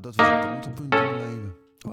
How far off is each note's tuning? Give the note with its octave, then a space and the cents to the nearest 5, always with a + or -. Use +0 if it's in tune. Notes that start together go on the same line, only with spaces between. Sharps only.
A#3 +0 D#4 +0
C#4 -10 A4 +0